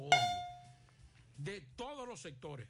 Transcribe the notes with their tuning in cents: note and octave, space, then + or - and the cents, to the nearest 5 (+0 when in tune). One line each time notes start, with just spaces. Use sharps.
F5 +30